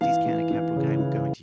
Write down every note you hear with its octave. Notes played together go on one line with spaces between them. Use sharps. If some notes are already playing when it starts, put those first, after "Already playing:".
E3 F5
E3
E3
C#3
E3